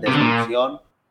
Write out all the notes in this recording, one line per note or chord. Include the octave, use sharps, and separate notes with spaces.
C3
D3
A#2